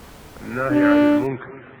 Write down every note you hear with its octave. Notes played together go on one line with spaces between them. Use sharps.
D4